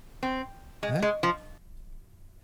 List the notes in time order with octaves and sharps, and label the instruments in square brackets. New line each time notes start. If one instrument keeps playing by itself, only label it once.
[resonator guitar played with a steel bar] C4
G#3
G#3
F3